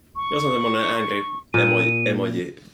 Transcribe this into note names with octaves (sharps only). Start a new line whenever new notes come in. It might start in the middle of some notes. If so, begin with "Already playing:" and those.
C#6
A#2 D#7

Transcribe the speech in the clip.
Jos on semmoinen angry emoji, emoji